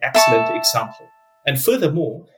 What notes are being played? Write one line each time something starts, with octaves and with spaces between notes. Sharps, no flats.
E5 A5 C#6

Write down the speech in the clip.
excellent example. And furthermore,